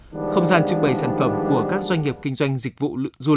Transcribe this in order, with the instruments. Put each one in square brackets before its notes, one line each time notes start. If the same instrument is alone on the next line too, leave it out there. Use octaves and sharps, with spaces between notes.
[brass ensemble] D#3 F3 G3 G#3 B3 D4